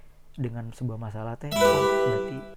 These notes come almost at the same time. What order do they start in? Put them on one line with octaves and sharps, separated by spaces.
E5 E4 B4 G4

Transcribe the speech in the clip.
dengan sebuah masalah teh oh berarti